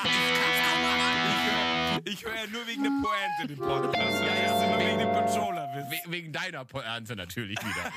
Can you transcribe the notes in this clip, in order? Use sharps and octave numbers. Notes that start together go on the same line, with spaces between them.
E3 B3
C#4
C#6
G#5
C#3 F4 G4
G2 F#3 A3 F5